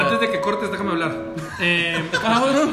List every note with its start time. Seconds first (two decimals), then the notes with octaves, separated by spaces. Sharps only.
0.01 C#5 C#6
0.29 C#5
0.43 B5
0.56 G#4
0.82 E4
1.10 C#5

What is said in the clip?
Antes de que cortes, déjame hablar. Eh,